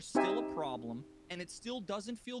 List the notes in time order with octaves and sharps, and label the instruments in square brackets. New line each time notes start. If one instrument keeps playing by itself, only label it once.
[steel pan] C4 D#4 G4 C5 E5 G#5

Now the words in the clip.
still a problem and it still doesn't feel